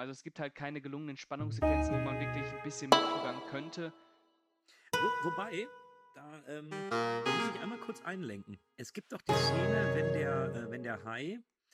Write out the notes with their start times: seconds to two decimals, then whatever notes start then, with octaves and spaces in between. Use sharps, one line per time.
1.40 A2
1.62 D2 D#4 G#5
1.91 B2 G#4
2.92 E4
4.93 B4
6.71 G3
6.91 A#2 A#3
7.26 C3 G#4
7.39 A#3
9.29 F#2 C3 D#3 G#4 C#5